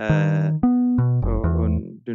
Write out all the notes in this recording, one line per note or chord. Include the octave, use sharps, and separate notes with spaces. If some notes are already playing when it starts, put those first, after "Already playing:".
D#3
B3
B2
F#1
E2